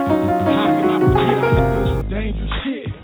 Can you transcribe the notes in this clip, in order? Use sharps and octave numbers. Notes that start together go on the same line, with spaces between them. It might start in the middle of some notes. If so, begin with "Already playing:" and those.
Already playing: C#4 F4
F#3 D#4
F#3 F4
C#4 D#4
D#3 F4
F#3 F#4
C3 F#4
C3 G#4
G#4
C3 A#4
C3 F4
C3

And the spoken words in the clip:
How can I forget? I done seen some dangerous shit.